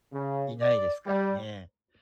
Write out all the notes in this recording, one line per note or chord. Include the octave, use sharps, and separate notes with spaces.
C#3
D5
G3